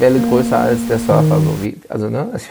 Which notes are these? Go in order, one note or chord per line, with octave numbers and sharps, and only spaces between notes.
A#3
D#3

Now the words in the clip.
Welle größer als der Surfer, so wie, also ne,